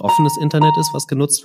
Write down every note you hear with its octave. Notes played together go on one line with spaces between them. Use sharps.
A#5
A#5